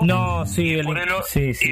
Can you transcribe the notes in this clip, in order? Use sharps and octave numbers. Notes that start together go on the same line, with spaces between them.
A#2
F2
G2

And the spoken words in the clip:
No, sí, y por el, sí, sí.